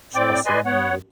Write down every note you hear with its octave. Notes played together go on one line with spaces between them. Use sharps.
A2 C4 D5 G5 D6
B4 D5 D#5 G#5 C6
B3 C#5 F#5